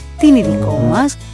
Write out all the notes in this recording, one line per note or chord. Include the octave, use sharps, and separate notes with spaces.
F5
D#5
G#2 C#5
G#2
D#5
A#2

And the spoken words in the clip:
την ειδικό μας